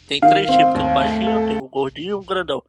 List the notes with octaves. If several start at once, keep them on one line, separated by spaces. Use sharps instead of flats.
D#3 F5
C4
D#2
A3
A4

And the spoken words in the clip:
Tem três tipos, tem o baixinho, tem o gordinho e o grandão.